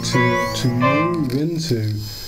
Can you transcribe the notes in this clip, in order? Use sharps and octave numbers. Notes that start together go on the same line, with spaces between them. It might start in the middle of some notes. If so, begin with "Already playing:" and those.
Already playing: A#2 F3
B4 C#5
A2 E3
C5 D5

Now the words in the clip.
to to move into